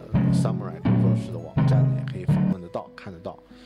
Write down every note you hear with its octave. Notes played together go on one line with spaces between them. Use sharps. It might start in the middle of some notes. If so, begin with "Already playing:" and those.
C3 F3 G#3 C#4
A#2 F#3 A3 C#4
C3 D#3 G#3
D3 F#3 A3